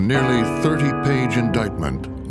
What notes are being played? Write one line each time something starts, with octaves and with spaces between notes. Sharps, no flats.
D3 B3 E4 G#4